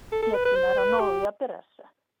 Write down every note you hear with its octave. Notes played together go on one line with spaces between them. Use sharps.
A4
A4
B4
B4
C5
B4
G4